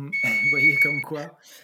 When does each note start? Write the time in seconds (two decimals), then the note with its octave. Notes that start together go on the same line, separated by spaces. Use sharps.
0.13 C#7